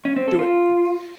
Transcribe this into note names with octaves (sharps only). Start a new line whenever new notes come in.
C#4
C4
A4
F4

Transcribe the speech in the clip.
do it.